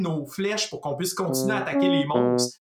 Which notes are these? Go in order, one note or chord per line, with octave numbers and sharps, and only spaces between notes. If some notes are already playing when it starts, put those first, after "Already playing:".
C3
C#4
B2